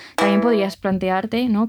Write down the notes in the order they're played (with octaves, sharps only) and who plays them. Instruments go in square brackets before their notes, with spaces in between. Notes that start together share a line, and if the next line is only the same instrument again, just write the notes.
[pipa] E3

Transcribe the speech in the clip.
también podrías plantearte ¿no?